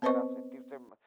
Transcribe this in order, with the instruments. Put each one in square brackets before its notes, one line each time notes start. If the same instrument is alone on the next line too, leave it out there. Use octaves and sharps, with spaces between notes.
[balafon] B3 C4 B4 C5 D#5 C#6